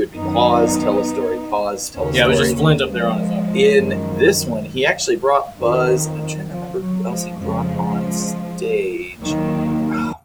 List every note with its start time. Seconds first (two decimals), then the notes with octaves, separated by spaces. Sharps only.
0.16 F#2 D#3 B3 D#4
1.96 D#2 C#3 A#3 C#4
2.88 F3 G#3
3.77 F#2 D#3
5.59 F2 D#3
6.49 F3
6.79 F#3
7.09 F3 G#3
7.39 F2 C#3 F3 G#3
9.20 D#2 D#3 F#3 A#3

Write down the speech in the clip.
would be pause, tell a story, pause, tell a story. Yeah, it was just Flint up there on his own. in this one, he actually brought Buzz, and I'm trying to remember who else he brought on stage. Oh